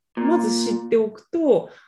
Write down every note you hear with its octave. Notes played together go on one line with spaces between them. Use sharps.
A#2